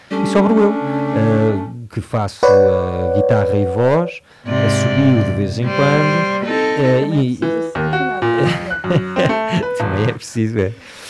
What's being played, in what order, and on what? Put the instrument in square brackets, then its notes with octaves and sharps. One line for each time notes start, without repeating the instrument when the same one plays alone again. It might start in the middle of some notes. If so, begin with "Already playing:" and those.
[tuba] G3 [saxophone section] A3 D4 [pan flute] C#4
[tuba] C#3
[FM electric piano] B4 C#5 D5 F#5
[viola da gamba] G#2 C3 D5
G3 C5
C4 D#4 A4
[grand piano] E3
D#2
F#4
A#2
F2
F#6
F#2
C4
A3
B4
D#1